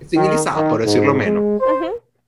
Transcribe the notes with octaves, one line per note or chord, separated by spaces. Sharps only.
D#3
D#3
G#2
G#3
C5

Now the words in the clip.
civilizados, por decirlo menos. Ujú.